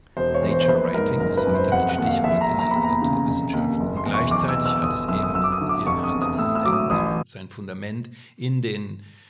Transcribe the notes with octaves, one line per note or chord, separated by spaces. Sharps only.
E1 C5
C#5
E2
C5
C5
A#1 B4
G#2 A#4
F#1 A#4
B4
F#2
C5
F1 F#5
F#5
D#2
F5
A#1 E5
A#5
A#2
A#5
E2 B5
A#5
C#3
F1
D#2
F#1
C6
E2
C#6
B1 D6
E6
B2
E6
G1 D#6
F#2 E6
D#6
F#2 E6
D6
D#6
D3
D6
F1 C#6
D#6
E2
D#6
A2 E6
E6
F#3 D6
D#6
A1 D#6